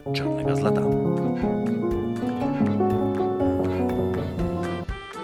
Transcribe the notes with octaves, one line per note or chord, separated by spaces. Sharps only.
C#3
D#4
C#3
G#3
C#3
F3
B3
G#3
A#2
F4
A#2
B3
C#4
G#2
F#4
C#4
F#4
C#4
F#2
B3
F#2
F#2
F3
F4